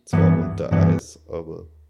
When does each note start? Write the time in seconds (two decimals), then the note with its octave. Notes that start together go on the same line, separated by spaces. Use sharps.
0.13 G2 E3 B3
0.71 G2 E3 B3